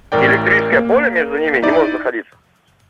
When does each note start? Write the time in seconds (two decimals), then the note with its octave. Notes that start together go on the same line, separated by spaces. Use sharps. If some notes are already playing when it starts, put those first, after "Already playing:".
0.12 A1 A2 A#4 D5 G5
0.72 A#3
1.62 D#4 E4 D5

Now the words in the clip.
Электрическое поле между ними не может находиться.